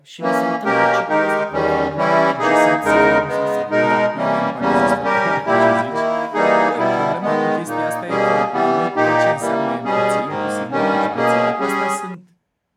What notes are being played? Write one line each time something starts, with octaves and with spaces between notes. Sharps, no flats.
E3 A#3 C#4
B2 A#3 C#4 G4 A#4
D#3 G#3 D#4 G4 A#4
E2 D#3 G3 C#4
E3 G3 C#4 E4
E3 A#3 D#4 G#4
E2 C#3 G#3 D#4 A#4
C#3 G#3 B3
B2 G#3 D#4 A#4
E3 G3 A#3 C#4
E2 C#3 G3 A#3 C#4
G3 C#4 G4 A#4
A#2 G3 A#3 E4 G4
D#3 A#3 E4
E3 G3 A#3 D#4 G#4
B2 G3 B3 E4
D#3 G#3 B3
A#2 A#3 D#4
B2 G3 A#3 C#4 G#4
E3 G3 B3
A#2 A#3 D#4 G4
E3 G3 A#3
B2 G3 C#4 G#4
G#2 D#3 A#3
G2 D#3 G3 C#4
B2 A#3 C#4 G#4
G3 C#4 G#4